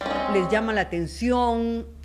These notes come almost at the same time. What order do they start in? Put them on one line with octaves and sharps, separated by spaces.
G3 C#4 G#3 C4